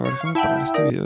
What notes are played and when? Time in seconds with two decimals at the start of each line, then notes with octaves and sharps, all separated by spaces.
0.05 C#5
0.21 F5 C#6
0.35 E4 E5 F#5 G5 A5
0.74 D#4 A#4 D5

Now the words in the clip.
ver, déjame parar este video